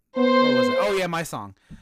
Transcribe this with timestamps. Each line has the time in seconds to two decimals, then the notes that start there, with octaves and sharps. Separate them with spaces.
0.17 B3 C5